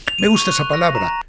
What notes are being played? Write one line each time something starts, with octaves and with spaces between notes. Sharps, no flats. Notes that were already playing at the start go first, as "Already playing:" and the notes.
F7
D#7
C#6
F#6
A#6
A#5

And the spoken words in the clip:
Me gusta esa palabra.